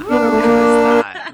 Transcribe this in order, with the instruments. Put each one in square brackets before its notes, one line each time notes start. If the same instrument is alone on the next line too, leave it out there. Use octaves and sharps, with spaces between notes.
[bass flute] B3 [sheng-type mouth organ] D4
[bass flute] A#3
A3
A#3